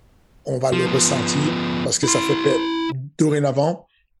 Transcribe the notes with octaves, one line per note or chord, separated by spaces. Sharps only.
F3
F3 B3
E4 C6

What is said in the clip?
on va le ressentir parce que ça fait dorénavant